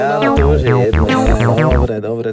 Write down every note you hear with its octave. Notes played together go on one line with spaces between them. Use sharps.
C#4
D2
B2
D#2
C4
G#1
A#2
D#3
C#2